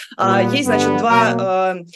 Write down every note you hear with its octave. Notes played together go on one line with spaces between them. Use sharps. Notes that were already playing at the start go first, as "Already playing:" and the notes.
A#2 G3 B3
G2 D3 G3 B3
B2 F#3 A#3 A#4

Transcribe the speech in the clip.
А, есть, значит, два, а,